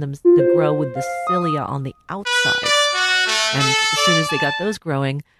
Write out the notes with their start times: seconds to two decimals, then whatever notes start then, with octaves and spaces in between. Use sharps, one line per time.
0.25 F4
0.39 C5
0.95 F5
1.27 D#6
2.26 B4
2.64 D5
2.94 F#4
3.27 A3
3.59 A4
3.97 D5
4.29 A5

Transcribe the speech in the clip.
them to grow with the cilia on the outside. And as soon as they got those growing,